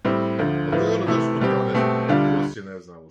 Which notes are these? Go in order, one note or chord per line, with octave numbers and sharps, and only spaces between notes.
A2 G3 C4
D2 D3 F3
A2 F3 B3
C3 E3 A3 E4
B2 G3 C4 G4
B2 A3 C4 G4
D2 D3 G3 D4 F4